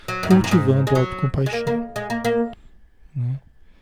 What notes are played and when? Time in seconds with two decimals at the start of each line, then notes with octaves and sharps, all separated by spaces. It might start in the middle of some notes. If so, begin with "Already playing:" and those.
0.08 F#3
0.23 F#2
0.31 G#2
0.44 F#2
0.51 G#2
0.87 G#3
0.95 F#3
1.46 G#3
1.53 A#3
1.67 A#3
1.96 G#3
2.10 A#3
2.25 A#3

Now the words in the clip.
cultivando a autocompaixão. Né?